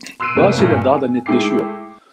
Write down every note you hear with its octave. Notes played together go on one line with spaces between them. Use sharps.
C6 E6 F#6 C7 D7 D#7
F1 F#2 A3 A#3 G4 B4
G2 A#2 G3 A3
G#5
G#3 A3 E4 G5 D6 C7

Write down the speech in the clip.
Bazı şeyler daha da netleşiyor.